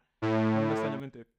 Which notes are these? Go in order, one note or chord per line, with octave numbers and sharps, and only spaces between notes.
A2